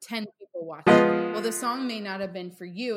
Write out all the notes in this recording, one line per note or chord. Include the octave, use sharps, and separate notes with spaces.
F3 G#3 B3 F4 B4 D#5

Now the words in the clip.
10 people watched it. Well, the song may not have been for you.